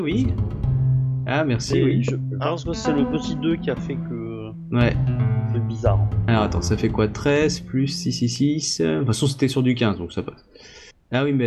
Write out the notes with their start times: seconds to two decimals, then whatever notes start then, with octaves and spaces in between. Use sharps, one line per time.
0.11 A2
0.24 F2
0.38 G#2
0.50 D3
0.63 C3
1.56 D3
1.68 C3
2.65 B3
2.73 A3
2.85 B3
2.98 B3
3.11 A3
3.24 G#3
3.51 F3
3.69 D3
3.77 E3
4.81 D3
4.94 C3
5.07 B2
5.19 A2
5.85 G#2
6.12 F2
6.28 E2
6.37 F2
6.50 F2
6.62 F2
6.76 F2
6.89 G#2
7.16 E3
7.41 F3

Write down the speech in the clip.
oui Ah, merci, Et oui. je je pense que c'est le petit 2 qui a fait que Ouais. C'est bizarre. Alors attends, ça fait quoi 13 plus 6, 6, 6 De toute façon, c'était sur du 15, donc ça passe. Ah oui, mais